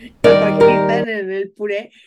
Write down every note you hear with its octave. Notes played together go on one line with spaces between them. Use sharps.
D#3 G3 C4 D#4 A#4 D5
G4 A#4